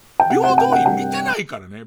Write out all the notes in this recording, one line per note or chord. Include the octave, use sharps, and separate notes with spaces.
G5
C3 F#5
F#5
C3
G5
D4 F#5
G3 G5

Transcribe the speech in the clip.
平等院見てないからね。